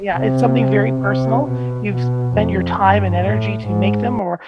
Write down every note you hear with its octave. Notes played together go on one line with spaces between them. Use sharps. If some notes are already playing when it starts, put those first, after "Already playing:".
C3
C3
B2
B2
F2
G2
A2
G#2